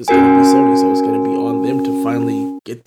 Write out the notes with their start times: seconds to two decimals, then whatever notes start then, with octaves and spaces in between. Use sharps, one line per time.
0.08 C#4 F#4 A#4 G#5